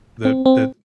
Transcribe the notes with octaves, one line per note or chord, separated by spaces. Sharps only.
C4
C4